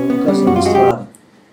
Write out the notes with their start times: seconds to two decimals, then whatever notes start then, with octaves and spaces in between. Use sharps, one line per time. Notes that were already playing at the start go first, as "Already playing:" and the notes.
Already playing: C#4
0.10 B3
0.28 G3
0.47 F#2 F#4
0.56 F4
0.65 G#3 F#4
0.75 G4